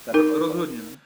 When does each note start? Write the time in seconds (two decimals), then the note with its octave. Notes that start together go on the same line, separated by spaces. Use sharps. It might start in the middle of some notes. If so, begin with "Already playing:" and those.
0.14 D#4 A#4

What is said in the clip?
Tady Ro, rozhodně. No.